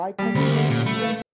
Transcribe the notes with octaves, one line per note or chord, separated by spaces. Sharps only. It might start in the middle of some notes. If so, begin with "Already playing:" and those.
E3 G3 A#3
D2 C#4 C5 B5
A4 E5 F#5
A#2
A3 B5
A4 B4 F5